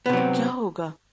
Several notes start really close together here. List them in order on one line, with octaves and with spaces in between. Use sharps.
B3 C3 F#3 C4